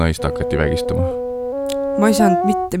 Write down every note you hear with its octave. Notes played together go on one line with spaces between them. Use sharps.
B3
B3
B3
B3
C4
B3
C#4
F4
F#4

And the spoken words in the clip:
naist hakati vägistama? ma ei saanud mitte